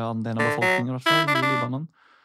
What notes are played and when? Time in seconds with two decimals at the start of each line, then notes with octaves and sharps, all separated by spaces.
0.39 D3
0.62 F#3
1.06 E4
1.28 D4
1.35 E4
1.42 D4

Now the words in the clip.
andelen av befolkningen i hvert fall i Libanon.